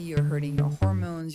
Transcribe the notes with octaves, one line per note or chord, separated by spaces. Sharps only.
D3
D3
G2